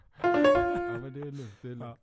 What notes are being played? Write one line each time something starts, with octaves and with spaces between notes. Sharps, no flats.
F4
D4
C#5
F4